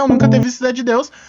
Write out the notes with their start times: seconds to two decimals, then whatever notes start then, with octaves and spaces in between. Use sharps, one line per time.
0.09 C4
0.20 C3 A3